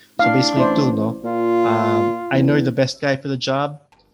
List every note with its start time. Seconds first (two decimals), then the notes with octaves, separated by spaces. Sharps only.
0.19 A2 D4 F5
0.57 A1 E4 C5 D5
1.24 A#2 F4
2.33 E2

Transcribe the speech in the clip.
So basically, two, no. Um, I know you're the best guy for the job.